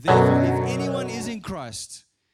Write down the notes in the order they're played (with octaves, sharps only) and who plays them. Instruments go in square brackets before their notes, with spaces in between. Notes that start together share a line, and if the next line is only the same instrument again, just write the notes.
[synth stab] F#2 B2 D3 F#3